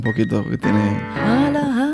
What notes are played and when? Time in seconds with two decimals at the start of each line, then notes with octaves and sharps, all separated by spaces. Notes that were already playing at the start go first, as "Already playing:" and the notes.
0.05 A#6
0.63 G2 A3 A5 A6
1.16 F2 C#3 E3 C#5 A#6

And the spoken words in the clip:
poquito, que tiene Jala,